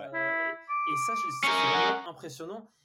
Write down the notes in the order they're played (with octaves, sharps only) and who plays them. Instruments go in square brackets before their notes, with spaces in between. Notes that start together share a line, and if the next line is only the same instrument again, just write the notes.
[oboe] E4
D6
[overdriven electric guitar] C#4 A#4
[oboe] F#5